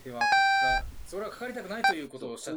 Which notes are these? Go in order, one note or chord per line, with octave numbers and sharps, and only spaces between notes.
G#5
G5
G5